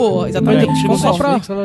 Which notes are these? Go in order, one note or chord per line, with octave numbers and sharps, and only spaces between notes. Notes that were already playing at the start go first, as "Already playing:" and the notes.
Already playing: A4
C3 G3 A#3
D#3 A3 C4
C5
D#3 A3 C4 A5
D#3 A3